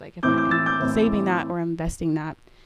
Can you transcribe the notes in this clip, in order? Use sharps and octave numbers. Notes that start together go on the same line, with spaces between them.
A2 E3 C4 D6 G6
D6 G6
E6 A6
D6 G6
A2 E3 C4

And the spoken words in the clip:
Like if I am I saving that or investing that,